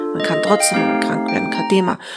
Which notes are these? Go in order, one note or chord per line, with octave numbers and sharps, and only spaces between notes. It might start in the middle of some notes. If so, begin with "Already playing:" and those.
Already playing: D4 F4 A4
D#5
D#5
F5
G5
A3 C4 D#4 G4 F5
G5
A#5